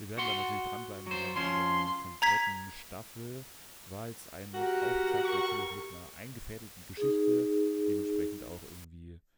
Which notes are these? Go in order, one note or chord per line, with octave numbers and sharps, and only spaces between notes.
F#4 F#5 C6
F#3 C5
F3 C#4 C6
A#5 G#6 B6
F#4 G4 A#4 F#5
C#6
D#4 G#4